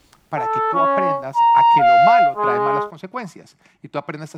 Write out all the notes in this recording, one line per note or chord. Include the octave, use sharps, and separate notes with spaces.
A4
C#4
A#5
F5
G#3